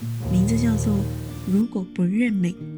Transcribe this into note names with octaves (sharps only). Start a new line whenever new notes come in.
D#2 A#2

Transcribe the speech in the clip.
名字叫做《如果不认命，